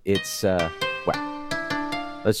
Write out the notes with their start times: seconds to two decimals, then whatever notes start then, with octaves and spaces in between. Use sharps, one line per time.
0.15 D#5
0.59 G4
0.81 C5
1.14 D4
1.51 E4
1.70 D4
1.92 F5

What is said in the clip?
It's uh, well, let's